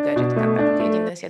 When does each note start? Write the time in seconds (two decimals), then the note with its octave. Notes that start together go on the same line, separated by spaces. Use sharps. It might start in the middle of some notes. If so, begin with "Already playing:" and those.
Already playing: D4
0.16 B2
0.36 A3
0.59 D4
0.80 A3